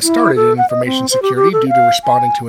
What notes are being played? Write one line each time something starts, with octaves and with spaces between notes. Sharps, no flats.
E4
A4
F#5
D#5
C4
C5
G4
G4
A4
F5
G#5